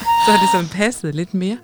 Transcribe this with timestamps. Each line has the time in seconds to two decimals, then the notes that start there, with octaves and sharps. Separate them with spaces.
0.07 A#5